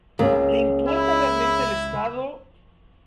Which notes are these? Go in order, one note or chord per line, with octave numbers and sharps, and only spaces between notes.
C#2 C#3 A#3
E4